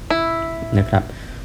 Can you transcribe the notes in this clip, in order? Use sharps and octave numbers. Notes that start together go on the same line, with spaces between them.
E4